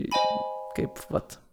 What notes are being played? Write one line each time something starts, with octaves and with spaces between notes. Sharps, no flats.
C5 D#5 G5 G#5 B5